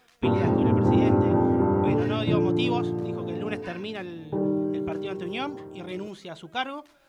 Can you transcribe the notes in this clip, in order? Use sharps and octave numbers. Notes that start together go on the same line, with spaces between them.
G2 A#2
F2 G#2
G2 A#2
F2 G#2
G2
F2
G2
A#2 D3
D3 F3
D#3 G3